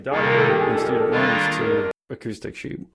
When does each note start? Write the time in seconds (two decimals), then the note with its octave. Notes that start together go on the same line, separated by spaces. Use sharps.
0.11 C3 D#3 G3 A#3 G#4
0.23 A#4
0.37 A4
0.49 G4
0.61 G#4
0.74 A4
0.86 A#4
0.98 A4
1.11 D#3 G3 A#3 D4 F4
1.61 A#4